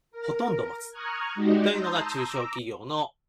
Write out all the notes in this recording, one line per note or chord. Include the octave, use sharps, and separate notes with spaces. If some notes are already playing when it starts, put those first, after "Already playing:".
A#4
A#5 C#6 D#6 F6 F#6 G#6
G#3 D#4 F#4 G4 D5 D#5
A5 A#5 C6 D#6 E6 G6
A#5 D6 E6